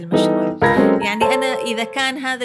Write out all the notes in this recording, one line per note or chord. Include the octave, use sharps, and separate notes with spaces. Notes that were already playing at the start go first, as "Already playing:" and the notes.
E3 G3 B3 D#4 A4
C#2 A#4 B5 G#6 A#6
F#3 G#3 C4 C#4 A4 A#4
A#5
A4 C5 C#5 A5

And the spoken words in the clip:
المشروع. يعني أنا إذا كان هذا